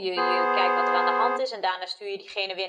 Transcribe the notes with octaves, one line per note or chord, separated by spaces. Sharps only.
B3 G#4 C5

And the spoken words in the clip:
Je, je kijkt wat er aan de hand is en daarna stuur je diegene weer